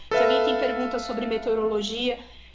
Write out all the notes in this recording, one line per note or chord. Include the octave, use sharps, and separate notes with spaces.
A4 B4 E5 F5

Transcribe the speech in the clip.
Se alguém tem perguntas sobre meteorologia,